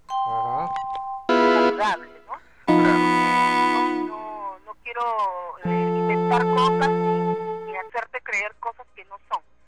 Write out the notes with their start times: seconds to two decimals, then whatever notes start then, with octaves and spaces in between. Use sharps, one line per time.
0.09 G5 C6
1.29 B3 E4 F4 G#4
2.68 F3 B3 D#4 F4
5.65 F3 A4